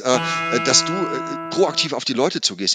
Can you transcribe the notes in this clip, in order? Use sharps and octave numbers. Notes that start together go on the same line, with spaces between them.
E3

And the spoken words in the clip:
äh, äh, dass du äh, proaktiv auf die Leute zugehst.